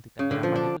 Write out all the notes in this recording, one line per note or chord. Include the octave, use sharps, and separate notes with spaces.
C#3
D3
F3
D4